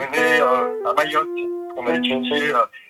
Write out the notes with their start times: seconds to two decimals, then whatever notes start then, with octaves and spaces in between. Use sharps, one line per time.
0.16 B3 A4
0.38 B4
0.60 A4
0.81 G4
1.02 F4
1.87 E3 B3
2.10 C3
2.30 D3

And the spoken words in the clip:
On est à Mayotte, qu'on a étudié